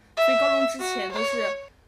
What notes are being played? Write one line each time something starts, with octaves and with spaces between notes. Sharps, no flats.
E5
F#4
C#5